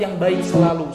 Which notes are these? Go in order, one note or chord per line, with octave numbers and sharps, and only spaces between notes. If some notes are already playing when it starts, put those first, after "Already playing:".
F3 A3 C#4 F#4 A4
E3